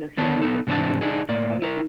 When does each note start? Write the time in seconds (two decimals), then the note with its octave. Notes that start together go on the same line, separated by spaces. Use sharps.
0.17 D3 D#3 B3 D4 C#5 A5
0.41 B3 D#4 A4
0.67 G#2 C3 E3 C4 D4 A5
1.01 D4 D#4 G#4
1.29 A2 A#3 D5
1.62 E4 A#4